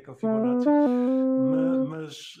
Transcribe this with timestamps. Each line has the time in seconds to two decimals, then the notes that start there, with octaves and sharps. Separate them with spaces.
0.23 A3
0.44 B3
0.66 D4
0.86 B3
1.08 C4